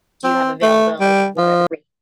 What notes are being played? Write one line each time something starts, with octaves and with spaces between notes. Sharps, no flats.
C4
A3
G3
F3